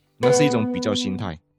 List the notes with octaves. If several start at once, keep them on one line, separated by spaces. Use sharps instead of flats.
B3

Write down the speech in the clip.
那是一种比较心态，